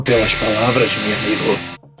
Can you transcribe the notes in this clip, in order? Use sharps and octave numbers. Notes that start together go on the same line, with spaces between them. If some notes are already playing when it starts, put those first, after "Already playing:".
F2 G3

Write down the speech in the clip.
pelas palavras, meu amigo.